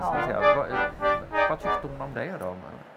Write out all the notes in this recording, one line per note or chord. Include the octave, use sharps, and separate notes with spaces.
B3 D4 F4
D4 G#4 D5
G3 B3 D4
D4 G4 D5
D#4 G#4 D5 G5
B3 D#4 G#4 D5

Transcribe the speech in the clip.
Så att säga. Vad, eh, vad tyckte hon om det då?